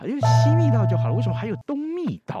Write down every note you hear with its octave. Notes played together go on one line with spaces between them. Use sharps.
A#2 E5 A5